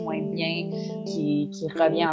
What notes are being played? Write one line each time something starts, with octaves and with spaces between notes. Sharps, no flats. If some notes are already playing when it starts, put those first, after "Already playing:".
Already playing: A3
G3
E3
G3
A3
A3
G3
E3
G3
A3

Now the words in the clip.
moins bien, qui, qui revient à